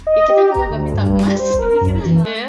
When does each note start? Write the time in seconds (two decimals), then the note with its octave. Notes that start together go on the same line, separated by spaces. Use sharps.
0.07 D#5
0.29 G4
0.52 A#5
0.70 D2
0.93 G2
1.24 G3
1.39 C5
1.59 A#4
1.81 F#2
2.06 E3